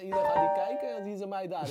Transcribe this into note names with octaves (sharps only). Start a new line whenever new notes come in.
D5 A#5
A5
G5 A#5